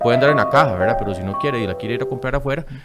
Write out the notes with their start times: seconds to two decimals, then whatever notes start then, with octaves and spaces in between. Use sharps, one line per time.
0.01 D#5 F5
0.12 E5
0.23 D#5 C#6
0.54 C#5
0.80 C#5 G5
1.07 C#5
1.34 C#6
1.60 B4
1.87 G4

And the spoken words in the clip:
pueden dar en la caja, ¿verdad? Pero si no quiere y la quiere ir a comprar afuera,